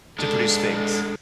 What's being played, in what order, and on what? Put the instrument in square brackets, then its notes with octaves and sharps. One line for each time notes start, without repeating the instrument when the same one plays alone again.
[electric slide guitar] G#3 D4 [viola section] A4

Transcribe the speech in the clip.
To produce figs.